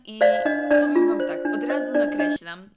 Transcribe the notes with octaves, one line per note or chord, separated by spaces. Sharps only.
C5 D5 F5
D4 D#5
D4 D5
F4
C5
D4
C5 D#5
D4 D5
D4 D#5